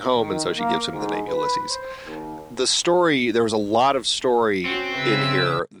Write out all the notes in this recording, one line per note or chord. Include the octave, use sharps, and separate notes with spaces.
D#3
A#3
G#2
B4
C5
D#2
C4 C#4 F#4
C#3 B4 E5 E6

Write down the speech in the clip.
home and so she gives him the name Ulysses. The story there was a lot of story in here.